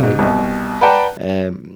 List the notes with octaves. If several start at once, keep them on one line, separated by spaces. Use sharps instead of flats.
G#2
C2 B2
B4 D5 F#5 G5 A5 A#5